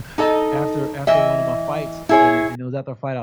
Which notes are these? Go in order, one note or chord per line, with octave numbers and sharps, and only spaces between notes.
D#4 A4 D#5
E3 D#5 E5
E4 G#4 C#5